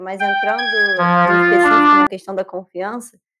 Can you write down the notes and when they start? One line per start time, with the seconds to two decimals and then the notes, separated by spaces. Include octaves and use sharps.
0.20 G5
0.58 G#6
0.98 F3
1.28 F4
1.64 D4